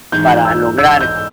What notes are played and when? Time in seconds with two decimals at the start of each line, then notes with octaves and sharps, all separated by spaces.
0.12 G#2 E3 G#3 D#4 G6
0.45 E6
0.79 E6
1.01 G6